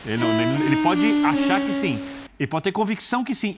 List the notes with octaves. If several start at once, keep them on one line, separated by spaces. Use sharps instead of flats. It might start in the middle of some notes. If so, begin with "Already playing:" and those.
E4
D#4
D4
C#4